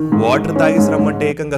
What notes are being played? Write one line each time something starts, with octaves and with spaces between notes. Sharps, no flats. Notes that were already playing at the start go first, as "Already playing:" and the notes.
Already playing: D#3
G#2
D#3
C#4
G#2
G#2